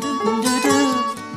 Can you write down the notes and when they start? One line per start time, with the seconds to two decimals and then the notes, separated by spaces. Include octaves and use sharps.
0.20 G#4
0.26 A4
0.64 G#4